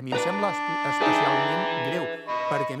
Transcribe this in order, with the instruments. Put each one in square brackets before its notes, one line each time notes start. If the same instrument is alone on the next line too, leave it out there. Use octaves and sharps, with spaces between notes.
[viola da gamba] D4 [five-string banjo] B4 A#5
[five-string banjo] D#4 G4 G#4 [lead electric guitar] B4 E5 [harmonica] G5 A#5
[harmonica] D#5 B5 C#6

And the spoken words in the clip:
a mi em sembla especialment greu, perquè a